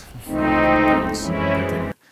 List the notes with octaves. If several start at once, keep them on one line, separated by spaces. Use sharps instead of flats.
C#2 C3 E3 A3 C4 D#4
F#2 E3 G#3 C4 C#4 E4